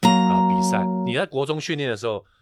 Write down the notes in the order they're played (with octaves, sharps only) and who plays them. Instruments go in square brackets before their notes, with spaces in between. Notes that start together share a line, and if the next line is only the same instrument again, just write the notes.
[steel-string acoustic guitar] F#3 A#3 A#5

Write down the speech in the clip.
啊、呃，比赛你在国中训练的时候，